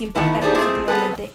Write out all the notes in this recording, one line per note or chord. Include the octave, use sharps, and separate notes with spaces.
D#3 A3 B3 E4 B4
D4 D#4 G4 G#4 C5 D5
G#3 A3 C4 E4 F4 G#4
B3 C4 G#4 A4 B4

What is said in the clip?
impactar positivamente